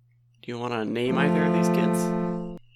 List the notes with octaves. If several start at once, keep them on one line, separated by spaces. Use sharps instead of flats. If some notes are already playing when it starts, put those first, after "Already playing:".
F3 A3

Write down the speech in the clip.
Do you want to name either of these kids?